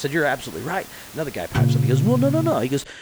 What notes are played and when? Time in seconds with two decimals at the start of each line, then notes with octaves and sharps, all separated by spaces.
1.55 A#2 C#3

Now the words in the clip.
I said, you're absolutely right. Another guy pipes up. He goes, well, no, no, no. He goes,